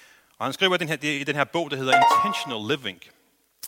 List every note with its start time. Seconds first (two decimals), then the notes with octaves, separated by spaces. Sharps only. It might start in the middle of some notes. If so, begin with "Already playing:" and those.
1.92 F5
2.02 A#5
2.11 C#6